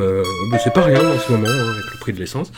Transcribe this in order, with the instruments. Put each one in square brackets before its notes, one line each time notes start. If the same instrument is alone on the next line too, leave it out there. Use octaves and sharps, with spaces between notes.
[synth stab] C#6
[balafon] D5 F5
C5
[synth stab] E4 E6
E6 G6